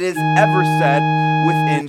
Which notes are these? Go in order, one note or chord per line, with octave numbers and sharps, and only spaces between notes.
D#3 G#5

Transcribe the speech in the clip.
is ever said within